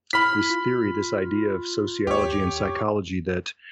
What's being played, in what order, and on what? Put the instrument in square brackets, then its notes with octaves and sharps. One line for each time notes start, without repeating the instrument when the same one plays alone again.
[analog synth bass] E4 [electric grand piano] B5 F6 B6
[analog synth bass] F4
[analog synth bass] D#2 [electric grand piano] G4 C#5